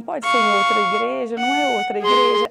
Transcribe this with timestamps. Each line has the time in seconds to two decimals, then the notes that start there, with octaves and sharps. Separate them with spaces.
0.24 F5 C#6
1.38 F#5
2.01 G#4 C6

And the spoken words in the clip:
pode ser em outra igreja, não é outra igreja,